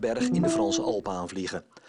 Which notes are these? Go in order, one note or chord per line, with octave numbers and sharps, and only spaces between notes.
B3
F3
E4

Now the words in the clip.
berg in de Franse Alpen aanvliegen.